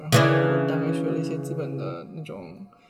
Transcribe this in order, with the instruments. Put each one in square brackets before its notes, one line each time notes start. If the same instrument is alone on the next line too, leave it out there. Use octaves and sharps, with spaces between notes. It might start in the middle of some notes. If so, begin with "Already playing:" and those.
[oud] C#3 E3 D4